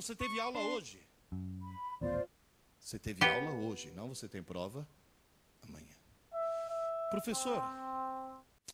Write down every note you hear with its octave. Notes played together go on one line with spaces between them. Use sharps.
C#6
D4 C6
F#2
B5
D#1 A1 B3 F4 C5 D5
B3 G4
E5
E5
C4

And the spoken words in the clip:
Você teve aula hoje. Você teve aula hoje, não você tem prova amanhã. Professor,